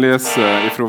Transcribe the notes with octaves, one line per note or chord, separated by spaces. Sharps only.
D#3 G3 A3 A#3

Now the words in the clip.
lese fra